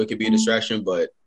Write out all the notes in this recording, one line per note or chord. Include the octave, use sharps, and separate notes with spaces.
A3